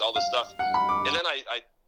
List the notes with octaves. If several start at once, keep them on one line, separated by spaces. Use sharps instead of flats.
F5
F#5
B5
D6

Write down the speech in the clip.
all this stuff, and then I, I